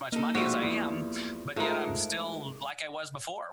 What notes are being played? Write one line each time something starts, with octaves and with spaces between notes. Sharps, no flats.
A#3 D#4 A4 F6
G#2 F3 G3 A3 F#4
E2
G#2 G#3 A3 F4 A#4